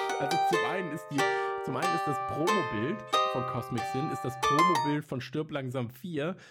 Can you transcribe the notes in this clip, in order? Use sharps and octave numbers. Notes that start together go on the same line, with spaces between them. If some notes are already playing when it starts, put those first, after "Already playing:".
Already playing: G4 A#4 D#5
F#5
G5
A4 C5 D#5 A5
G4 A#4 D5
G4 D5
A4 C5 D#5
G4 C5 D#5 D#6
G4 D5
A4 D#5 D6
C6
A#5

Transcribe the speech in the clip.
Also zum einen ist die, zum einen ist das Promobild von Cosmic Sin, ist das Promobild von Stirb langsam 4,